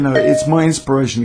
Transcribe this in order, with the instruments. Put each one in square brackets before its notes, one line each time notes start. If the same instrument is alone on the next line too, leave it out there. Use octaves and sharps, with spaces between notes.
[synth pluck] D#5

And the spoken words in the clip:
know, it's my inspiration